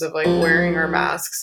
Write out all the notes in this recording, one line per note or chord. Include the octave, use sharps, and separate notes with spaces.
C#2 C3 F3
G#5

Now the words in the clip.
of like wearing our masks